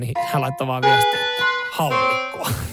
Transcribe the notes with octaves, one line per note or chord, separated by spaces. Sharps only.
F4 B5
G#4 B4
A5
C6
C4 C#5 C6